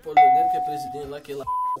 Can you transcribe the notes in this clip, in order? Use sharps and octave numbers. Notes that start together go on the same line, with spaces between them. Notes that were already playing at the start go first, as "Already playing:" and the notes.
F#5